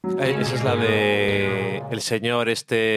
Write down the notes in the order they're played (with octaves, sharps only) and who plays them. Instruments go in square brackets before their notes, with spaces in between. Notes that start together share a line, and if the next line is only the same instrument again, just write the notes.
[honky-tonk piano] F#3
[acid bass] C#3
[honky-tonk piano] G#3
[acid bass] A#2
[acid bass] G#2 [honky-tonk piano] A#3
[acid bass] G#2
A#2
C#3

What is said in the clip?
eh, esa es la de el señor este